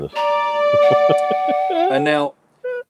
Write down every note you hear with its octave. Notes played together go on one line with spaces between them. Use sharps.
D5 A#5
F#5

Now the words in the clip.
goodness. and now